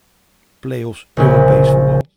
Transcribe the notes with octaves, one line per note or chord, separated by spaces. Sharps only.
A#1 A#2 C#3